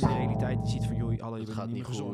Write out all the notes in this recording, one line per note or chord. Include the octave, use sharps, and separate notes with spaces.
A#1 A2 D#3 G3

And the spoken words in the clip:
in de realiteit ziet van... joh, hallo, je bent gaat niet meer gezond, goed.